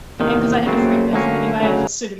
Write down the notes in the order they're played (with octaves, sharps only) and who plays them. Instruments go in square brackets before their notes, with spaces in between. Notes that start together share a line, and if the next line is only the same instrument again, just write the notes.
[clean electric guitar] E2 C3 D#3 [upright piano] A#3
[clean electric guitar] C#3 F#3 A3 C4 [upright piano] A#3
[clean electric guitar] D3 F#3 A#3 C#4 [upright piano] A3
[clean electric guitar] D2 C#3 F#3 [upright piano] A3